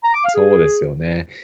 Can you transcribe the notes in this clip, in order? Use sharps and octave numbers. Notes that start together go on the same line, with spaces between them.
A#5
D6
F5
G#4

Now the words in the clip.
そうですよね。